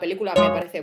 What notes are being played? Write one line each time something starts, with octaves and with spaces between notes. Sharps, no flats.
F#2 F3 G#3 C#5